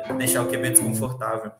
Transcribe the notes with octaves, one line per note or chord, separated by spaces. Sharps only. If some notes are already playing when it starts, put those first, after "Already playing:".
Already playing: E5
C4
F4
C5
E4
A2